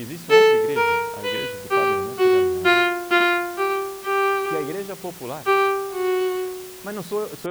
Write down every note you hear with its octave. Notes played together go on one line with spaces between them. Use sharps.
A4
A#4
B4
G4
F#4
F4
F4
G4
G4
G4
F#4